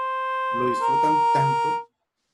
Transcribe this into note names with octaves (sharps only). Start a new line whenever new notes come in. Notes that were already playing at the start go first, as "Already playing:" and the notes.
Already playing: C5
A#4